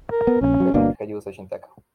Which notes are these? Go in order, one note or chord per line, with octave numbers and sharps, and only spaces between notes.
A#4
B3
A#1 C#4
F#3
G1 B2 A#3 D4